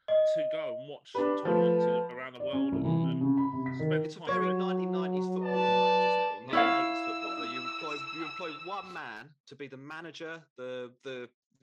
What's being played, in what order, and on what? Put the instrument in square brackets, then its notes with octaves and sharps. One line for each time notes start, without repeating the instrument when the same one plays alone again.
[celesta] D#5
[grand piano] D4 B4 [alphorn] G4
[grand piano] F3 A3 [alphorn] B4
[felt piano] D5
C#4
C2
E3
C3
C#3
B5
C3
B6
D#3
[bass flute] F#3 [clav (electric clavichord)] C#5
[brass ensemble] B4 D5 A5
[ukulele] E4 C#5 F5 [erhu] E6